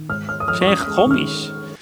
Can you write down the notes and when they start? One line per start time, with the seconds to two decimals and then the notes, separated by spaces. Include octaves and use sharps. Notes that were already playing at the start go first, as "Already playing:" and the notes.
Already playing: D#3
0.09 G#2 F6
0.29 G#3 F6
0.40 D#6
0.48 F3 F6
0.61 C#6
0.67 C#4 D#6
0.81 D#6
0.87 G#3
0.97 C#6
1.06 D#3 F6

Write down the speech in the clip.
Das ist eigentlich komisch.